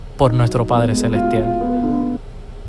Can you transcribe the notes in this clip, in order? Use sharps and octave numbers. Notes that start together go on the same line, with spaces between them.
D#4
F#3
B3
G#3
F4
F4
B3
D3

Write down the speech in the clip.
por nuestro Padre Celestial.